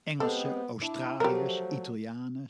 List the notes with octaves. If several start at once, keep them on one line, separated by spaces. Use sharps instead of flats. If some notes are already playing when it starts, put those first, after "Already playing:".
G#3 B3 C4 G4 A4
D4 E4
F3 F#3 A3 G4 A#4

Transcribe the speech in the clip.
Engelsen, Australiërs, Italianen,